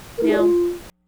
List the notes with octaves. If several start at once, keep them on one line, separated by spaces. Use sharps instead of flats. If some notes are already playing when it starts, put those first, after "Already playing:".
A#4
E4
G#4
D5
F4